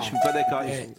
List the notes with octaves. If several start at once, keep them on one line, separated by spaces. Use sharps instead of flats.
F#5
E5
F#5